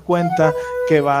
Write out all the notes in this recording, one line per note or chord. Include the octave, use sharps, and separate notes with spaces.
F5
F#5
B4
B4